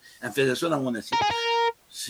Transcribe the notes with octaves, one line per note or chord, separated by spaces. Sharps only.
A#4
G#4
A#4